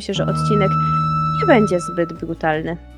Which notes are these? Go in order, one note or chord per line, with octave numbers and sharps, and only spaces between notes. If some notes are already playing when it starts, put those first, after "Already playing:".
D#2 E6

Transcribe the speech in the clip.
się, że odcinek nie będzie zbyt brutalny.